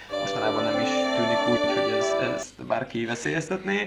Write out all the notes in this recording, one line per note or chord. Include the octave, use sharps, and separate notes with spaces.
G2 D5
D3
C4
A3
D4
G4
E4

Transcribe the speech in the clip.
mostanában nem is tűnik úgy, hogy ez, ezt bárki veszélyeztetné.